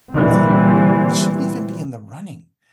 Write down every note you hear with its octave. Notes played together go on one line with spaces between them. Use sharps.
A#2 D3 E3 G3 C4